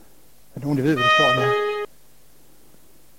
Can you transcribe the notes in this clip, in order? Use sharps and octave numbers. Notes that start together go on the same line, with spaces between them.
D#5
G#4